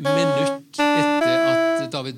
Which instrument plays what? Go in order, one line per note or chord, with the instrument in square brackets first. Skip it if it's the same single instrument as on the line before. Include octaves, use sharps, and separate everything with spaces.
[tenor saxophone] C#4
D4
E4